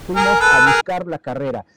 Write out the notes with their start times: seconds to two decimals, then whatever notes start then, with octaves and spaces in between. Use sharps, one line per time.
0.16 G#4 A#4
0.40 A4 B4
0.66 G#4 A#4